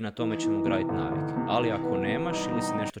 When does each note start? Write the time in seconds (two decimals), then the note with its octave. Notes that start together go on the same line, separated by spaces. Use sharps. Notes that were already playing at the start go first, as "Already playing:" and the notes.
0.18 E3 D#4
0.42 E3
0.65 C3
0.89 D2 D#4
1.12 D2
1.36 C3
1.60 E3
1.83 B3
2.06 C3
2.30 G3 D#4
2.53 C3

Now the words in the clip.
na tome ćemo graditi navike. Ali ako nemaš ili si nešto